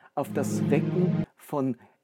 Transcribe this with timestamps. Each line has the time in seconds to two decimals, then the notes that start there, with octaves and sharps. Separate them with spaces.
0.19 A2 D#3 F3 G#3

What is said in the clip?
auf das Wecken von